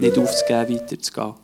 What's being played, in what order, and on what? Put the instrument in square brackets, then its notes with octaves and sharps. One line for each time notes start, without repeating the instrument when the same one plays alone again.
[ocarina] A#4
B4
C#5
E5
D5